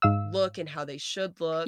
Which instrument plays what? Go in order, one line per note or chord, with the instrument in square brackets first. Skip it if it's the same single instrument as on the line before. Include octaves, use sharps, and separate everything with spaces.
[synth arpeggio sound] G#2 F5 E6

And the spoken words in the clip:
look and how they should look.